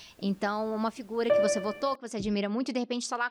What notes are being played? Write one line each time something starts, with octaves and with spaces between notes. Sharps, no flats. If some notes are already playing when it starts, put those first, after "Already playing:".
D5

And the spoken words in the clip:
Então, uma figura que você votou, que você admira muito, e de repente está lá